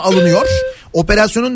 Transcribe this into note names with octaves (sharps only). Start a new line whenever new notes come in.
A#4
C5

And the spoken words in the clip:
alınıyor. Operasyonun